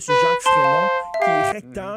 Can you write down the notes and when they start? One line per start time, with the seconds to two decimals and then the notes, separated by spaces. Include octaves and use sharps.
0.09 B4
0.46 C5 A5 C6
0.64 F5 A5
1.14 E5
1.21 G4 F5